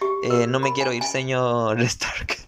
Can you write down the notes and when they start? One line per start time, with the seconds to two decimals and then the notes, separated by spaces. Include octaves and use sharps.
0.01 G4
0.30 A#4
0.63 B5
0.81 G#5
1.01 G#5